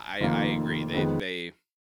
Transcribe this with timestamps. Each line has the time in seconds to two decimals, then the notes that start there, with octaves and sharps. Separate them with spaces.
0.20 F1 F2 D#3 A#3 F4
0.93 F2 D#3 G#3 B3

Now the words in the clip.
I I agree. They they